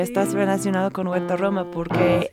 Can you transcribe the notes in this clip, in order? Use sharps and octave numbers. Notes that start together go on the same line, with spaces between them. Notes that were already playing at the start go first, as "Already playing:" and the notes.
C3 E4
F3
D#1 A1 E2 A#2 E3 F4